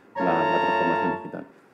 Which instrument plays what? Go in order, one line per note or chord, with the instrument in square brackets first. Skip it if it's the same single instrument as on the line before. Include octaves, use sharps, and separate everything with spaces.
[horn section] F#2 A3 F4 C#5 A5 A#5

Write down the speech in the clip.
la, transformación digital.